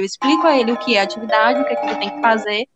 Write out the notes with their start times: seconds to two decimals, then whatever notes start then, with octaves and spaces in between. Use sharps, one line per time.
0.22 F4 G#5 C6
0.48 D#5 G5
0.62 A#4
0.75 D#5
1.02 F4 D#5
1.29 D5 F5
1.43 A#4
1.55 D#5 G5
1.77 G#5
1.82 D4 G5 A#5
2.23 G#4 C5 D#5 G5